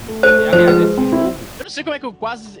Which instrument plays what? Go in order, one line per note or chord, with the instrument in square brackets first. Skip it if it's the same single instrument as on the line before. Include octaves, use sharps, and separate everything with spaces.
[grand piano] A3
[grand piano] A3 [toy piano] C5
[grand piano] A3
[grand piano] F3 [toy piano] C5
[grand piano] G#3 [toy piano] B4
[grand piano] G#3
C4
E4